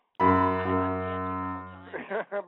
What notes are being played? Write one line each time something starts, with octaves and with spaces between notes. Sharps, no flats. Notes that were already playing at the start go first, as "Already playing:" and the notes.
F#2 B5
F#2